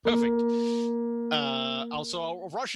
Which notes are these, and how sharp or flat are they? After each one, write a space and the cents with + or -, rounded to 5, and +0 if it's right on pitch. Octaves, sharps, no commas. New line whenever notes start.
A#3 +10